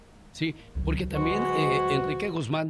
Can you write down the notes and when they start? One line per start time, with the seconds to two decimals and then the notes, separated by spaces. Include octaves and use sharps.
0.75 D2 F#3
1.15 G#3 F#4 B4 C5